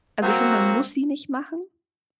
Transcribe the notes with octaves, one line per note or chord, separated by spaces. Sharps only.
F#3 A#3 C4 F#4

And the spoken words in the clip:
Also ich finde, man muss sie nicht machen.